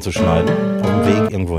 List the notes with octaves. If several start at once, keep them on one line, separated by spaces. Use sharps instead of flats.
E2 A3 C#5
G3
G#3 A#3
G#2 A3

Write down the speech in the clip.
zu schneiden auf dem Weg irgendwo